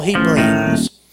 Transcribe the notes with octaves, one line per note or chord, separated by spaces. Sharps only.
A1 F3
A2 D#3
D#1